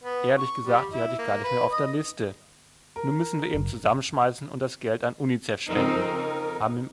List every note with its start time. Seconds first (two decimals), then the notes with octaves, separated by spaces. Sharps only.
0.03 B3
0.38 C#6
0.64 G3
0.93 E4
1.19 A#3
1.44 B4
1.72 D#5
2.96 A#4
3.54 F#1
5.68 F2 C#3 C4 D#4 A#4
6.15 D#4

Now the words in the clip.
Ehrlich gesagt, die hatte ich gar nicht mehr auf der Liste. Nun müssen wir eben zusammenschmeißen und das Geld an UNICEF spenden. Haben ihm